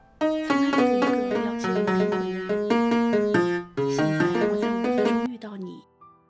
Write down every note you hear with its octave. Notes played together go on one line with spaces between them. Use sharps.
D#4
C#4
C#4
B3
C#4
B3
G#3
A#3
F#3
G#3
F#3
G#3
F#3
G#3
A#3
A#3
G#3
F3
C#3
D#3
F3
A#3
G#3
A#3
B3
G#3
A#3